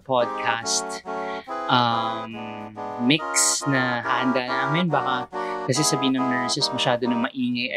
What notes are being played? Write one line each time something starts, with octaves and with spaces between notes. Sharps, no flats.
G#3 C4 D#4 G4
F#3 A3 C#4
F#3 A3 C#4
C4 E4 G#4 B4
C4 E4 G#4 B4
G#3 B3 D4
G#3 B3 D4
C#4 F4 A#4 D#5
C#4 F4 A#4 D#5
C#4 E4 G4 A#4
C#4 E4 G4 A#4
F#3 A#3 D4 F#4
F#3 A#3 D4 F#4
G#3 B3 E4 G#4
G#3 B3 E4 G#4
G3 A#3 D#4
G3 A#3 D#4